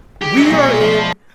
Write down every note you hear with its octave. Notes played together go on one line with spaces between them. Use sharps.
G4 G#4
A#2 F#3 D5 E5
B1 A#2
B3
F3
A5 B5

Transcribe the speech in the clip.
we are in.